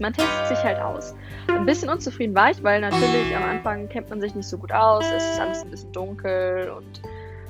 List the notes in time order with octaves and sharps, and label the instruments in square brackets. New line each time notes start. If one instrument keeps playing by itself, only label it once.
[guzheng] D#4 F4 G4 B4 C#5 D#5
[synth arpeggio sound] F4
[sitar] E3 F#4
[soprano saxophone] E4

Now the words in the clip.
Man testet sich halt aus. Ein bisschen unzufrieden war ich, weil natürlich am Anfang kennt man sich nicht so gut aus. Es ist alles ein bisschen dunkel und